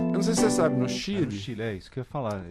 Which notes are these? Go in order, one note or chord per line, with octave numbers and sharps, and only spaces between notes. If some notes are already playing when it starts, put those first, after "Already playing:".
Already playing: F3 B3 F4 A4 E5
C2 B2 B3 D4 G4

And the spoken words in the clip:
Eu não sei se você sabe, no Chile. É no Chile, é isso que eu ia falar.